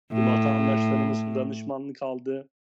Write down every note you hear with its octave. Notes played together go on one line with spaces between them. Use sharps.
A2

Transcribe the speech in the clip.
vatandaşlarımızın danışmanlık aldığı